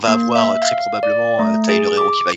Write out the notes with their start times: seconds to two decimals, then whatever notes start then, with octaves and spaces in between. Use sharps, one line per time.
0.08 A#3
0.35 E5
0.62 F5
1.03 D5
1.39 A3
1.69 G#4
1.97 D6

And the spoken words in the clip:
va avoir très probablement euh, Tyler Hero qui va